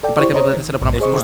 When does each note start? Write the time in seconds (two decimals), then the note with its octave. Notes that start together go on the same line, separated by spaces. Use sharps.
0.03 A4 D5 G5
0.17 E4 G4 C5 D5 C#6
0.33 C#4 C5 C#5 D#5 A#5
0.57 D#3
0.82 A#1 G#2
1.00 G#4 C5 D#5 C#6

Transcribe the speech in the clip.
Υπάρχει κάποια από τα τέσσερα που να Έχει προτιμάς.